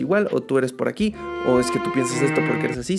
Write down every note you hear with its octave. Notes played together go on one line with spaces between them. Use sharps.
F4
D#3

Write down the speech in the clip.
igual, o tú eres por aquí, o es que tú piensas esto porque eres así,